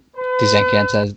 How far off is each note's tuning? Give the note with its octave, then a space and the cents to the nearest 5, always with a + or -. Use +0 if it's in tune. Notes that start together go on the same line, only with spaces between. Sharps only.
B4 +40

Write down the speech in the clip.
19.